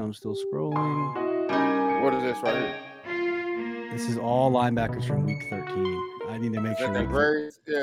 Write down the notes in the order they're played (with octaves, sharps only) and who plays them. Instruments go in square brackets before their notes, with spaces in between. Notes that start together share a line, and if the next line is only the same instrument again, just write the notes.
[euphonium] G4
[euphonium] B2 [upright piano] G#5 C6
[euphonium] E4 [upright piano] F#4 D#5
[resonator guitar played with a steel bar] G3 D#4 [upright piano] C#4 [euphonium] A#4 [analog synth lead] G#5
[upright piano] D6 C#7
[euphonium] C#3 [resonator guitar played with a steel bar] C#5 D#5 G5
[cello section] F4
A#3
D2
[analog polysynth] G#1
B2
D3
C#7
F#4
F#4
C6
A#4
E5
B4
C2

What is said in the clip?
I'm still scrolling. What is this right here? This is all linebackers from week 13. I need to make Is sure. that that week 13 very?